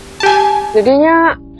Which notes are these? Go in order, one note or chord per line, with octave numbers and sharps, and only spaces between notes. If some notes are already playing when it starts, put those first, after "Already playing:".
G4 G#5 A5